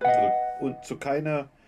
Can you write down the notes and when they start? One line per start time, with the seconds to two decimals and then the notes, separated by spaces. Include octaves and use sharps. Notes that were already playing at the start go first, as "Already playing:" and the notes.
0.01 B4
0.04 F#5
0.08 D#5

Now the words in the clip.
Also und zu keiner,